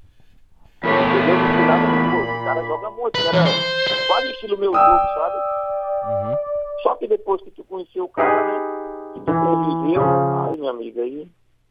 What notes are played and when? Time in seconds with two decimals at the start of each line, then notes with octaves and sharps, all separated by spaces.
0.84 E2 A#2 A3 C#5 B5
3.15 B4
3.33 E3
3.46 C5
3.87 C5
4.73 D5 G5 D#6 E6
8.18 D#4 G4 G#4 B4
9.28 E3
9.96 C#3 F3